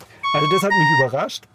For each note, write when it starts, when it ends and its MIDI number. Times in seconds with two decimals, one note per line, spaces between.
0.24 0.60 85
0.71 1.00 82